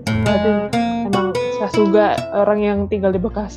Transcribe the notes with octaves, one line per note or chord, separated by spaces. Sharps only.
A2
G#3
A#3
F#4
B3
E4
E5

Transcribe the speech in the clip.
Waduh, emang saya juga orang yang tinggal di Bekasi.